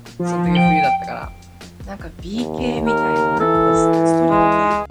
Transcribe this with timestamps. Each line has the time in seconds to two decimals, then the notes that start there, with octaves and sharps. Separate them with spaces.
0.19 F3
0.56 G5
2.33 D#2
2.86 A#4
3.40 E3 A4
4.30 G#3